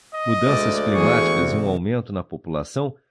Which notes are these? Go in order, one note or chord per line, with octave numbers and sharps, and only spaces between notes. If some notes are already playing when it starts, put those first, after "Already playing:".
D#5
D2 G#3 D5
E2 E3 G#4 C#6
C3